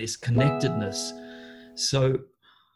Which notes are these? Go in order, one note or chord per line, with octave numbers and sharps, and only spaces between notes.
B3 G#4 E5